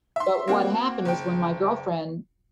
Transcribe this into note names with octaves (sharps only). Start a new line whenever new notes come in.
E5 C6
A#3 C4 F#4
F#1 G5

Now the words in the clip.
But what happened was when my girlfriend